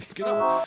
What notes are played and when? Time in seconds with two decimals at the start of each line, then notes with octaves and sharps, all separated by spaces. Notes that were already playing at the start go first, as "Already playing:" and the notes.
0.21 G#3 E5
0.39 C4 D#4 F#4